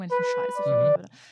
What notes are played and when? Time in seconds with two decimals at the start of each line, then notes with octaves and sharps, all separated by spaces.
0.11 B4
0.57 D5